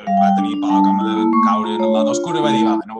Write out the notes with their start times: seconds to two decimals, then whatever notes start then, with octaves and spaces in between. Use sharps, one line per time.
0.07 G3 F5
0.17 G5
0.22 G3
0.28 G5
0.38 D4
0.54 D4
0.70 G3 A5
0.86 G3
1.01 E4
1.17 A#3
1.33 A3 C#6
1.49 A3
1.64 F4 A#5
1.79 A3 C#5
1.95 D4
2.11 F4
2.27 E4 A5
2.43 A3
2.58 E4